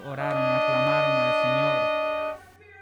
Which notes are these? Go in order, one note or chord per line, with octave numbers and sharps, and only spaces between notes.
D4 D#5